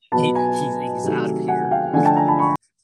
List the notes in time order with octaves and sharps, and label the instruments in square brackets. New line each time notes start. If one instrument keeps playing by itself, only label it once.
[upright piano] B2 F#3 B3 A5 B5
G#5 A#5
C3 D#3 F#3 A3
F#5 G#5
F5 G5
D3 F3 A3 F#5 G#5
G5 A5
G#5 A#5
A5 B5
B5 C#6